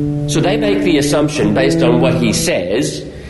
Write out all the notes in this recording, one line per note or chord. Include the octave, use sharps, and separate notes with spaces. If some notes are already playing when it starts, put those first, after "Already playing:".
Already playing: D3
E3
D3
E3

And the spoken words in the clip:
So they make the assumption, based on what he says,